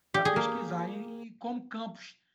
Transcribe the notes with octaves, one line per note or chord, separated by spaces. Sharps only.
G4
G#4
A#3